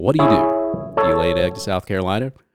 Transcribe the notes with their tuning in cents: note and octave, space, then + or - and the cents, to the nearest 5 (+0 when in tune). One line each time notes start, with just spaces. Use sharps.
E4 +0 G#4 +0 C#5 +0
A4 +0 C#5 +0